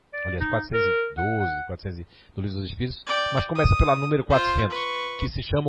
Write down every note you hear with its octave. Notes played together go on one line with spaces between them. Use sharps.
D5
D#4
A#4
F#5
F#5
D5 G5
D#6
F4 C5
B4 C#6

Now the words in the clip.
aliás, 412, 400 do Livro dos Espíritos, mas começa pela número 400, que se chama,